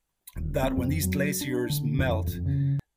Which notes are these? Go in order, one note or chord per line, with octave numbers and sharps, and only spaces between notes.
D#1
C4
F2
F#3
D4
D3
F2
F2
C#3